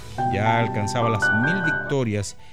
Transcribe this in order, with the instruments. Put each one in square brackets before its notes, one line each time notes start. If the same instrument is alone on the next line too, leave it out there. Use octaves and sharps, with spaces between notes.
[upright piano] B2 G5
A5
G3
G3 D6
F#6
G3 G6
F#6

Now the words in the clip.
ya alcanzaba las mil victorias